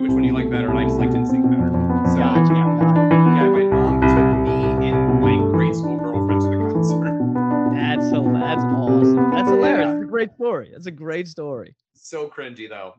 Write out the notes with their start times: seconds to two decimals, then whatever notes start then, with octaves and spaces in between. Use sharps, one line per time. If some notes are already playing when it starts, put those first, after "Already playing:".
Already playing: C4
0.08 C2
0.23 B2
0.37 A3
0.53 B2
0.68 C2
0.83 A3
0.99 B2
1.14 B2
1.29 C4
1.44 B2
1.59 F2
1.74 F2
1.90 B3
2.05 F2
2.20 B3
2.35 E3
2.50 E3
2.65 D4
2.81 E3
2.96 D4
3.11 E3
3.26 B3
3.41 G3
3.56 G3
3.72 C2
3.87 C2
4.02 C2
4.17 C2
4.32 C2
4.47 C2
4.63 C2
4.78 C2
4.92 C2
5.08 B2
5.23 G2
5.38 A3
5.54 E3
5.68 E3
5.83 D4
5.98 D4
6.14 G2
6.29 G2
6.44 D4
6.60 A3
6.75 E3
6.89 D4
7.05 D4
7.20 B2
7.35 B3
7.51 D4
7.66 B2
7.81 B2
7.96 D4
8.12 B2
8.26 B2
8.41 B3
8.56 B2
8.72 B2
8.87 C3
9.02 C3
9.17 B3
9.32 B3
9.47 G3
9.63 D4
9.78 D4